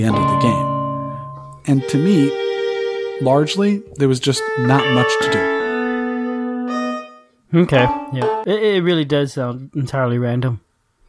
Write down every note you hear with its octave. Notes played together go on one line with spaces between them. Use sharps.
C#2 A2 C#3 C#4 D5 D#5 C6
G4 A#4
A4
C#5 D5
C#4 E4
B3
D#5
C#4 D4
A3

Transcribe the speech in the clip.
the end of the game. And to me, largely, there was just not much to do. Okay. Yep. It, it really does sound entirely random.